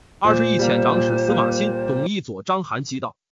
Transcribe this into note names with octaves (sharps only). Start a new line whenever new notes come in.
A#2 C5
G3 A#3
A#2
G3 A#3